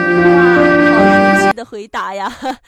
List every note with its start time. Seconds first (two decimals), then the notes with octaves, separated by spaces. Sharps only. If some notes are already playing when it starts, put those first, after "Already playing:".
Already playing: F3 D4 G4
0.17 F4
0.56 D4
0.96 G3
1.36 G3